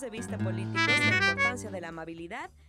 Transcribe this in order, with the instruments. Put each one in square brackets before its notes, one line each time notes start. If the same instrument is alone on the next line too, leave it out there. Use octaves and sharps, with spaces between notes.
[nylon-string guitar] F#2
G2
A2
[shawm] E4
[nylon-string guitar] C#3 [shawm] D4
[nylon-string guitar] B2
[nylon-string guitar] A2 [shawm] D4
[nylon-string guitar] G2 [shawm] F#4
[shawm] G4
C#5